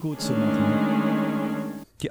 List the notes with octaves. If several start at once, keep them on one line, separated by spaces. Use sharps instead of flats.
D#3 G#3 A3 C#4 D4 G#4